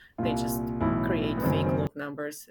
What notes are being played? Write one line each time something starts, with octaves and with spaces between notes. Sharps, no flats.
C2 A#2 F4
B1 A2 E3 E4
B3
F#1 F#2 D#3 C4
C4